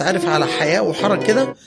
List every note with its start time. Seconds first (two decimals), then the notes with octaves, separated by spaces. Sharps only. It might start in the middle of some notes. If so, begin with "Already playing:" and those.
Already playing: E3 A3
0.11 F4
0.22 F4
0.32 E3 A3 F#4
0.44 A4
0.52 A#4
0.58 B4
0.66 C5
0.99 C3 D#3 F#3 B4
1.21 B4
1.32 C#5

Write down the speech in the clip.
عارف على حياء وحرج كده